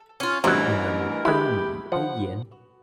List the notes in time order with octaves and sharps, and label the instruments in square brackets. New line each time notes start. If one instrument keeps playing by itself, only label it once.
[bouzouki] C#4 F4
[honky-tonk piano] A1 G2 [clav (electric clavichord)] C3 F#3 [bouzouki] E3 [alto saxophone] A#4
[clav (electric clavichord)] G#3 E4 [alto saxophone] G4 [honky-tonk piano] B5
[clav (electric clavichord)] F3 [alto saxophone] F#5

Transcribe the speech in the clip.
你们背米背盐，